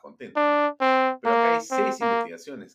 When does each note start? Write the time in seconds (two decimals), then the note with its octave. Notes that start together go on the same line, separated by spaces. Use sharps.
0.36 D4
0.81 C4
1.26 A#3
1.71 C4
2.01 A#3